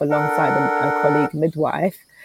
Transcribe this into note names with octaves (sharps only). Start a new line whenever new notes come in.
D4 A4 A#4 F#5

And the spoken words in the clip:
alongside a, a colleague midwife,